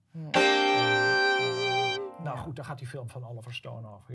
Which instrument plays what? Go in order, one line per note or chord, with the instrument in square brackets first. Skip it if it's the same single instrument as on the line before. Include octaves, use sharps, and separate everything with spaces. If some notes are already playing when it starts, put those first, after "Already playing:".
[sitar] A#3 C4 D4 [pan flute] G4 [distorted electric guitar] G5